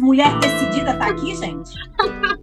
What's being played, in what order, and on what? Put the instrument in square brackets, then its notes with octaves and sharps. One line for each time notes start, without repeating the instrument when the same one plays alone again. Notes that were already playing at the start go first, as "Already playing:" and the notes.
[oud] D2 A#2 G4 [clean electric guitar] E3 [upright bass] A#3
[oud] C5 [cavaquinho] E5
[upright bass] F1
[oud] F4
G3 B3